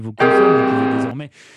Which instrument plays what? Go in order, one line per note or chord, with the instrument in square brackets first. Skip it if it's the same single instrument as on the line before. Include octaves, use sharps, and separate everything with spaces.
[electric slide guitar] G2 C4 D#5 [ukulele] G4 G#4 A#4